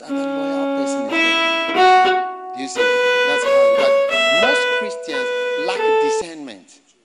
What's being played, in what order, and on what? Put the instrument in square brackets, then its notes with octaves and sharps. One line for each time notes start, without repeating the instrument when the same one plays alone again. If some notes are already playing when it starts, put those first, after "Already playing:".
[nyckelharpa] C#4
E4
F#4
B4
C#5
C#5
E5
B4
B4
A4